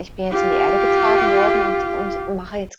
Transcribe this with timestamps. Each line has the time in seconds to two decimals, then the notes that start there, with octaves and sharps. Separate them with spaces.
0.31 F4 G4